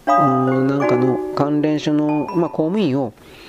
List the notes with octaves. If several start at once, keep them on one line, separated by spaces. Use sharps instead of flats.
D4 C#5 F5 B5 D#6
G4 C5
D#4 F#4 D5 G#5 D6
A5
B5